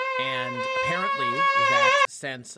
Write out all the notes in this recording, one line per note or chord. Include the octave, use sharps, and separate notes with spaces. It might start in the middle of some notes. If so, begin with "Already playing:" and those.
Already playing: C5
C5
C#5
C#5